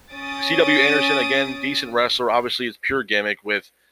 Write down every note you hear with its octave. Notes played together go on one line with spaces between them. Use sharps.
C#4 D#6 A6 D7